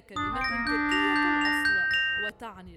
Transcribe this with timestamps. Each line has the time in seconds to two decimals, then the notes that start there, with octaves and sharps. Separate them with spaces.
0.16 D4 D#6
0.33 C4
0.41 A#6 D7
0.50 A#3
0.66 D4 G6
0.92 A#6 F7
1.16 G6
1.41 A#6 F7
1.65 G6
1.91 A#6 F7